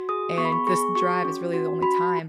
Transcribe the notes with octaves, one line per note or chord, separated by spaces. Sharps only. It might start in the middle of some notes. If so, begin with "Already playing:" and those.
Already playing: F#4
G#4 D#6
B3 C#6
B5
C#6
G#4 C#6
F#4 C#6
C#4
F#4
F#4 B5